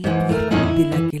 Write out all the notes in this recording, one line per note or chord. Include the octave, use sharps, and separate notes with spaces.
G#2 E3
A3 A#4
E2 A2 C#4 D#4 E4
E4
E3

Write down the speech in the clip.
la Tierra, de la que